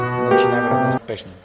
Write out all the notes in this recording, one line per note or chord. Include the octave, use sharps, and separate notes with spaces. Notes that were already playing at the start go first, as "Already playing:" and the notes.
Already playing: B2 B3 F#4
A#3 G4
C3